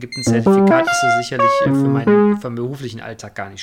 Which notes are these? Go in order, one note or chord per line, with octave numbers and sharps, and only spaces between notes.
C7
A#2
G3
E4
F5
C#5
C#3
G#3